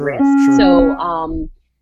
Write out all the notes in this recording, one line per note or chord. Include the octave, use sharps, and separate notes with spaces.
C#4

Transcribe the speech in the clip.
Sure, risk. sure. So, um,